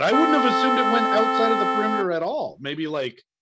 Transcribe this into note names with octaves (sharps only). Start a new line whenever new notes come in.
C4 A4